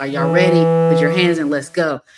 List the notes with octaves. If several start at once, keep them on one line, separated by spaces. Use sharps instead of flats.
E3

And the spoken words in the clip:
Are y'all ready? Put your hands in, let's go.